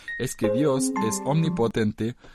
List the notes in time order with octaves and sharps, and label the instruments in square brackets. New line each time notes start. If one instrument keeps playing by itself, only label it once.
[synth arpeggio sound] A#6
G#4 C5
[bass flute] C4
[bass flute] G3 [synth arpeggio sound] A5 C6
[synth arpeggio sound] F3